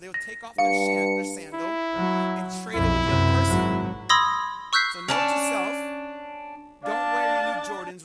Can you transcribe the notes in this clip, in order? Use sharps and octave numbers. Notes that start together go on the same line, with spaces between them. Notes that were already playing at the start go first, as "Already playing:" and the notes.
A#6
G2 F5 C#7
E4
F#3
B1 F2 E4
F#2 C3
G#1 F#3
B5 C6 D#6 E6 G#6 A#6
C#6 E6 F#6 G6 B6 C7
C#4 D4 A5
D4 D5 F5 A5